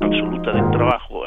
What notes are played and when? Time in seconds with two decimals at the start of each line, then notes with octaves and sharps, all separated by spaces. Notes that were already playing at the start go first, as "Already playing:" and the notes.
Already playing: F3 G#3 D#4 F#4
0.53 G#2 D#3 A#3 F4 G#4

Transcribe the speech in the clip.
absoluta del trabajo